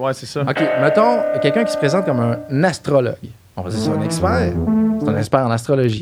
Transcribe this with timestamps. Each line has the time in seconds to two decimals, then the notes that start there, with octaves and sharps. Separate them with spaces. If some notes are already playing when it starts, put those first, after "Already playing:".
0.57 D4 C5 D#5 E5 F#5
3.74 A2
3.85 D#3
4.03 E3
4.19 F2
4.37 F2
4.54 E2
4.67 A3
5.01 D3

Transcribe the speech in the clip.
Ouais, c'est ça. OK, mettons quelqu'un qui se présente comme un astrologue. On va dire c'est un expert. C'est un expert en astrologie.